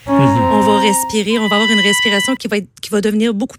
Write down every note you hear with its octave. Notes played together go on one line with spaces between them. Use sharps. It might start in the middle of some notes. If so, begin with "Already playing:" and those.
C#4 A#5
C4
B5